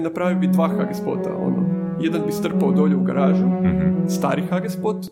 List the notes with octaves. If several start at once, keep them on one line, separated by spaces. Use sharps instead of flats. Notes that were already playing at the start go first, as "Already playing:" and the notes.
F#3
G#3
F#3
E3
G#3
F#3
F#3
F#3
E3
F#3